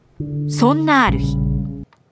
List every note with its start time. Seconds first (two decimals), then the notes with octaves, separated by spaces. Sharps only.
0.20 D3
1.07 A#1 C#3 G3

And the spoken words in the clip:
そんなある日。